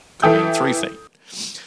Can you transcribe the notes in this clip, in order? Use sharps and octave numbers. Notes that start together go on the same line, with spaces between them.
E3 E4 A4 G5 D#6 G6